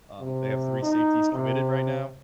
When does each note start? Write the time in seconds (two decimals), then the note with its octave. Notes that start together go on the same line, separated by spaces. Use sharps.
0.20 C3
0.82 D#4
1.33 C3